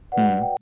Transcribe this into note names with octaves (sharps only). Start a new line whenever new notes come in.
F#4 B4 D5 F#5
G5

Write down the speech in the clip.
Mhm.